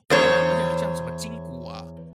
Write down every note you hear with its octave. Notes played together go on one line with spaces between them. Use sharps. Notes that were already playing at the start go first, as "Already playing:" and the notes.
E2 C5 C#5